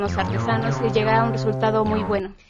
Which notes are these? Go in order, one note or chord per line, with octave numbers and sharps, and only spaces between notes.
F2
F#2
A2
A#2
C3
C#3
C3
C3
F#2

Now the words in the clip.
los artesanos y llegar a un resultado muy bueno.